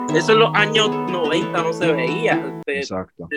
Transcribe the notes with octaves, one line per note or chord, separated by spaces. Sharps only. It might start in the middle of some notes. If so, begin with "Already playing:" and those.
Already playing: G#3 B3 F#4 A4
D#3 C#5 E5
D#3
G#3 B4 D#5
G#4 B4
B3
A4 C#5
A3 B4 D#5
B4 D#5
E3
A4 C#5
A3
E3
A3 F#4 A4
E3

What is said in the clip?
eso en los años 90 no se veía. Exacto.